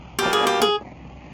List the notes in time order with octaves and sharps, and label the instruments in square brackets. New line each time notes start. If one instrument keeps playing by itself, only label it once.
[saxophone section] B2 G3 A#3 D4 [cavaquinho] G4
[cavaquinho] G#4
G4
G#4